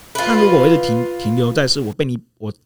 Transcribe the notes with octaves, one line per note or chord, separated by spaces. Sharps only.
F4 B4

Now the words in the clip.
那如果我一直停停留在是我被你，我